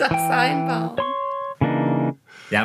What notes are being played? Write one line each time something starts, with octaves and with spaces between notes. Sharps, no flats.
E3 G5
C#5 C6 C#6
C#3 E3 A#3 D4 D#4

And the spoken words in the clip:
das einbauen. Ja,